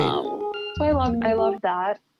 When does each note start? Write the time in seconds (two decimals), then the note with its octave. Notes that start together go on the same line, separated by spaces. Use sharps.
0.25 G#4
0.41 G#4
0.54 F6
0.76 F2
0.93 F2
1.08 A#3
1.26 A3
1.38 G4